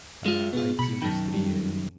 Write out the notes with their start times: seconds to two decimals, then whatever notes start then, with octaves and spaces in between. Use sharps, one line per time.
0.26 G#3 F4
0.53 B2 B3 F4 G#4
0.79 B2 B5 C#7
1.02 F#2 D#3 G5 A5
1.34 G3